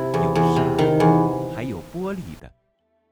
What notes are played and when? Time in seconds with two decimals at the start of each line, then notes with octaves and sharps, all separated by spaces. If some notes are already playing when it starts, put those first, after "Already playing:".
Already playing: C3 E4
0.14 E2
0.35 E2
0.56 C3
0.78 D#3
1.00 E2